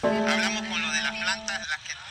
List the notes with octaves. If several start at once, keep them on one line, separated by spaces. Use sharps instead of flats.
G#3 A3 F#4 D5 C6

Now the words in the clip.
hablamos con lo de las plantas, las que